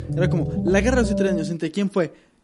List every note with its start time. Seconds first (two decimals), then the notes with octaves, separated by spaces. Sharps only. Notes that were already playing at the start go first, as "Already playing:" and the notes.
Already playing: E1
0.09 D3
0.25 E2
0.40 E1
0.56 G3
0.71 B1
0.87 G3
1.04 G3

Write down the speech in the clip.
Era como, la guerra de los siete años, ¿entre quién fue?